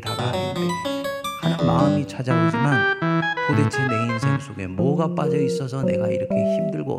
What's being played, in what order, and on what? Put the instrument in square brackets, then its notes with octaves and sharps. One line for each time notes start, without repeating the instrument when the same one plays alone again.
[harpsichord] A4
B2
F#3
F3
B5
C#4
C#5
D6
E3
E2
G2
[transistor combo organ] E3
A#3
G4
E3
G#5
B4
A2
G#4
E5
C5
C#3
[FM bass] F3
[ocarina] A#4
[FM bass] F#3 [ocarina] C5
[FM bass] G3 [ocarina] E5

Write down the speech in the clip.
다가 아닌데 하는 마음이 찾아오지만 도대체 내 인생 속에 뭐가 빠져 있어서 내가 이렇게 힘들고